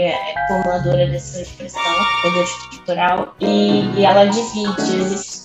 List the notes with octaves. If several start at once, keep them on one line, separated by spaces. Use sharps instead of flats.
G5 B5
G1 F5 G#5 G6 B6
C#2 C#3
A#5 C#6 D6 F6
D#4 F4 A#4 C5 D5 F5
B2 D3 D#3 F3 G#3
G5 A#5 B5
G#5 C#6 E6 F#6 G#6
D#3 F#3 A3 C#4 D#4
G4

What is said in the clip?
é formuladora dessa expressão, poder estrutural, e, ela divide o exercício